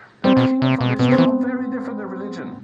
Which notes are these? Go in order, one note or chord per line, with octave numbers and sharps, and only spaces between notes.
G3 C4
B2
C3
B2
B2 B3
C3
C4
E3